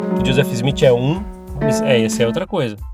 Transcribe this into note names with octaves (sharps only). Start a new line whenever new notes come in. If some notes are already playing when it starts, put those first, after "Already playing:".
Already playing: F#3 G#3
F#3
A3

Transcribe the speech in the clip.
Que Joseph Smith é um, mas é, essa é outra coisa,